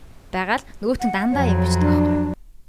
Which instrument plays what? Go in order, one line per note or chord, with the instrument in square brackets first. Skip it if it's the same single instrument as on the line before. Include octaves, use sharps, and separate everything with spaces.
[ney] F#5
[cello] F2 F#3 [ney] C#5
[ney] D4